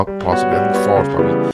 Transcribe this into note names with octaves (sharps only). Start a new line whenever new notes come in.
G3
B3 F#4 C#5
G3
B3 F#4 C#5
C#3
E3 G3 B3